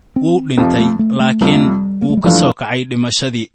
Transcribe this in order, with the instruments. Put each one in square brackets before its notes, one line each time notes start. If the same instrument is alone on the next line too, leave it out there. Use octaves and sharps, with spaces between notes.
[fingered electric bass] C4
[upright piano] F2 C3 F3 [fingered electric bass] C4
[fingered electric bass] A3
A3
A3
[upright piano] F2 C3 F3 [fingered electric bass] G3
[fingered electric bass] A3
G3
A#3
A3
G3
[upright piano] G2 E3 A3 D4 F4 [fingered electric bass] F3